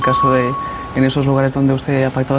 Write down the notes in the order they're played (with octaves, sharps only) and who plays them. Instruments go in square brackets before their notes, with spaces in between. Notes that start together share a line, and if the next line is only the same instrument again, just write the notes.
[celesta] C#6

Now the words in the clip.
caso de en esos lugares donde usted ha pactado.